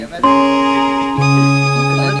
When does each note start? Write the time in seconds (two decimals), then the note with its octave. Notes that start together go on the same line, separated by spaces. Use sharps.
0.24 C#4 G#4 A#4 C#5 C6
1.18 C#3 G#5 D#6